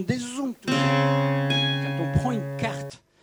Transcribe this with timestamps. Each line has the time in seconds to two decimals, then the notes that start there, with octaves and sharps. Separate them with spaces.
0.68 C#3 C4
1.50 G#5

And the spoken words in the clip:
dézoome tout ça, et quand on prend une carte